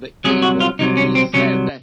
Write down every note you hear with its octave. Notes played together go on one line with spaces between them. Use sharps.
C2 C3 F#3 G#4
F#4
F4
C2 C3 F#3 D#4
C#4
C4
C2 C3 F#3 C#4